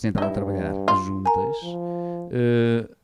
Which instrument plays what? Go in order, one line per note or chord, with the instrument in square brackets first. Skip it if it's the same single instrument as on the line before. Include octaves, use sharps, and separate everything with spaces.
[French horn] G2 [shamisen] D#4 E4
[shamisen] F4
[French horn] A#4 [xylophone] G#5 A#5
[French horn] F3